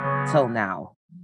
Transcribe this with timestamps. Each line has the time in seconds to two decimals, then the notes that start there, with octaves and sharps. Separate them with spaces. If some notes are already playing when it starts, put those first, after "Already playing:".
Already playing: C#3 F#3 B3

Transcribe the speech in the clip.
till now